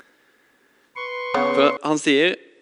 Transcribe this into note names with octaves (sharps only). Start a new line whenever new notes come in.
B4 C6 C#6
C#3 B3 C#5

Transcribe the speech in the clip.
For Han sier